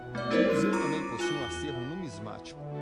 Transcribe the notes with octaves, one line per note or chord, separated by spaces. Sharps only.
A3 B4 D5
B3 D#4 E4 A#4 C5 C#5
G3 C#4 D#7
E4 F4 A#5 C#6 D6 E6
F4 G#5 F#6 G7